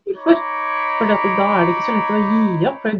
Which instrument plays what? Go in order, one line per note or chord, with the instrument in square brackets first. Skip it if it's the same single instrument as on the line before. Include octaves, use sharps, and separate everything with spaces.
[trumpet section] D#4 C#5 A#5 B5 D6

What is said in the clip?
hvorfor. For da er det ikke så lett å gi opp, for jeg